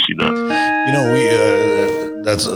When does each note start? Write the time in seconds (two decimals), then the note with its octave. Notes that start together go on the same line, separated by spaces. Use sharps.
0.22 A#3
0.50 D#4 G#5
1.05 A#4